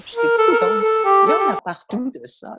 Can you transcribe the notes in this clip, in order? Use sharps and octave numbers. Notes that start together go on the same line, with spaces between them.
A#4
A4
A#4
A4
A4
G4
A4
G4